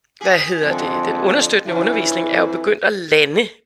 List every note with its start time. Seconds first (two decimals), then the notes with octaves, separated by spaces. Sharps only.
0.21 G4 G#4
0.62 F2 D3 G#3
1.66 D3 E3 F3 C#4
2.27 F2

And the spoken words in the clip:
hvad hedder det, den understøttende undervisning, er jo begyndt at lande